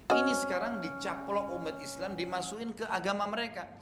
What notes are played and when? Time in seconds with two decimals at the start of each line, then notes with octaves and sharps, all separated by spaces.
0.10 C#4 F#4 D#5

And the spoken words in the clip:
Ini sekarang dicaplok umat Islam dimasukin ke agama mereka.